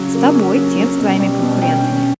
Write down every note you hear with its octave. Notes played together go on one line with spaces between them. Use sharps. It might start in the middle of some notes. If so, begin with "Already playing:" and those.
Already playing: C#3 F#3
A#3
C#4
F#3
C#4
B2
G3
B2
C#4 G5
C#4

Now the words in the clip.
с тобой, чем с твоими конкурентами.